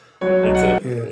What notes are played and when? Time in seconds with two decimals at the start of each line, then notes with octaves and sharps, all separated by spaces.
0.21 F#3 C#5
0.43 B1
0.55 F#5